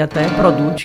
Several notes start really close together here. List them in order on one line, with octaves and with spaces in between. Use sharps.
A2 D3 B3 D#3 F3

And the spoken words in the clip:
até produtos